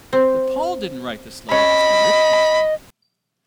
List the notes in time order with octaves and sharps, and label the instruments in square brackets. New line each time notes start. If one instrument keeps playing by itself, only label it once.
[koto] C4
[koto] C#4 [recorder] D#5 [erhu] B5